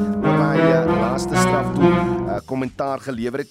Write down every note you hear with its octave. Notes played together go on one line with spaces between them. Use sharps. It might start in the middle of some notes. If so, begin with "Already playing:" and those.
Already playing: G2 G#3
D#3
D#3
E3
C2 F3
B2 F#3
C2 F3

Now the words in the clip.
oor daai uh, laaste strafdoel uh kommentaar gelewer het.